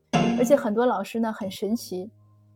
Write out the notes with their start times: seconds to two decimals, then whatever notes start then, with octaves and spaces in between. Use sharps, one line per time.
0.14 D#2 F#3 F4 A4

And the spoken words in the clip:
而且很多老师呢很神奇，